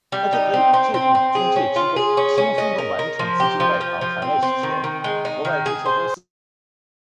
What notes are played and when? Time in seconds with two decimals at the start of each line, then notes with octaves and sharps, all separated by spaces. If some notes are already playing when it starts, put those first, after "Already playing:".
0.12 G3
0.33 D#4
0.54 C4
0.73 C4
0.94 C4
1.15 C4
1.35 G#4
1.56 C#4
1.76 F4
1.96 G#4
2.17 C#4
2.38 C#4
2.58 D#5
2.78 A#4
2.99 A#4
3.19 F3
3.40 G4
3.60 F3
3.81 F3
4.01 F3
4.22 C4
4.43 C4
4.63 D#3
4.84 D#3
5.04 G#3
5.25 D#4
5.45 D#3
5.66 G#4
5.86 C5